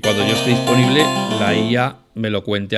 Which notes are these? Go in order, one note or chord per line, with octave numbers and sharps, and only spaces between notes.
A#3 D4 D5
C3
D5
A#3 D#4 D#5
C3
C3 F4 F5
G3
C3 F4 F5
G3
A3
F2